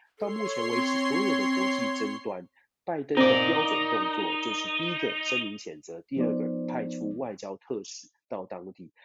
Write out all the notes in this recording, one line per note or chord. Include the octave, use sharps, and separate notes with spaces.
A4 C#5 C6 C7
C4
C4 D#4 A#4 D5
F3 B3 D#4 C5 D5